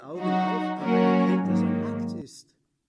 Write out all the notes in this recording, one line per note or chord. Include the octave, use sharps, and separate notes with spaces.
F#3 D#4 F#4
F#3 A#3 C#4 F#4 A#4
G#2 D#3 F#3 A#3